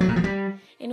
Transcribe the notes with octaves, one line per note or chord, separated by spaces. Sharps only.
F#3
A#2
F3
G3